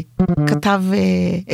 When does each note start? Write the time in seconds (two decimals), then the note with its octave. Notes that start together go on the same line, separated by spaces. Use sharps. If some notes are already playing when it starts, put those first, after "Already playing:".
0.20 F#3
0.28 F3
0.37 D3